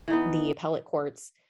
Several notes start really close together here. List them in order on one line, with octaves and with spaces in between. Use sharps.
E3 D#4 B3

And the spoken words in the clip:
the appellate courts